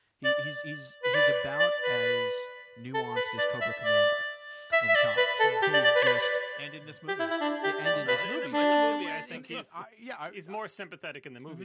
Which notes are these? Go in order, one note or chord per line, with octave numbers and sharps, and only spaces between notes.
D5
B4
D5
D5
B4
A4
B4
D5
E5
D5
E5
E5
D5
B4
A4
G4
D5
D5
B4
D5
B4
D5
G4
E4
E4
D4
G4
D5
B4
D4